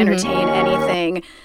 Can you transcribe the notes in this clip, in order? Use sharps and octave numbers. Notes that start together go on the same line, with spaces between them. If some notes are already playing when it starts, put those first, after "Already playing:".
D#2 C#4 C#6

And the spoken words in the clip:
entertain anything